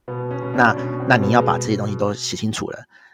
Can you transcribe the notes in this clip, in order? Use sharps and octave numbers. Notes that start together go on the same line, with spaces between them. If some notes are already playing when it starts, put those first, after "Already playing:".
B2 B3
C#4
B2
D4
B2 C#4
C4
B2
B3
G#3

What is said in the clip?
那那你要把这些东西都写清楚了，